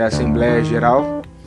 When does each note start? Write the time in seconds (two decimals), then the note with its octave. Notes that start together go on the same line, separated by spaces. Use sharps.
0.12 D2
0.48 D#3
0.99 D4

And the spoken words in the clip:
a Assembleia Geral,